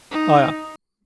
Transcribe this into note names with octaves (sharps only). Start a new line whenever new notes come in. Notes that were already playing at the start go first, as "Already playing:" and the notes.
D#4